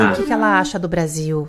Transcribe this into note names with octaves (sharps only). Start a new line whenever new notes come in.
D4
C#5
G4
D4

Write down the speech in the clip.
Ah. O que, que ela acha do Brasil?